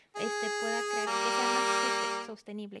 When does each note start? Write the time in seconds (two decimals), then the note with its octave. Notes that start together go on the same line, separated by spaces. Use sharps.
0.16 G#4
1.07 G3 A#3